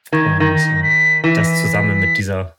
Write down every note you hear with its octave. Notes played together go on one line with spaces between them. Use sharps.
D#3 G#6
D#3 A#6
B6
E3 B6
A#6
B6